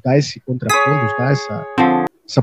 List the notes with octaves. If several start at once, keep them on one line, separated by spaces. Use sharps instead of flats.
G#4 C#5 D#6 B6
D3 F3 C4